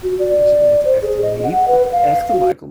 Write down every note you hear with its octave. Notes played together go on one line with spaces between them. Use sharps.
F#4
D5
C5
G#4
D#5
F#5
B4
F5
F#4